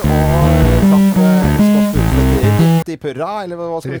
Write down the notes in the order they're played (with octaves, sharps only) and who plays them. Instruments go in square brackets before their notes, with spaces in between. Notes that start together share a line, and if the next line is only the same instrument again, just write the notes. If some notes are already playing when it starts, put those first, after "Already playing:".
[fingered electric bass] D2
D#2
A#1
G3
F#3
D2
G#3
A1
C2
G#2
E3